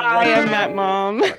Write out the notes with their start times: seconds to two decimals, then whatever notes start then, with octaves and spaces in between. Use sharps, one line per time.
0.24 D#4
0.35 D4
0.46 G#3